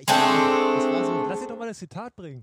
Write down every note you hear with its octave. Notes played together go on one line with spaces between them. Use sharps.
G#3 A3 C4 D4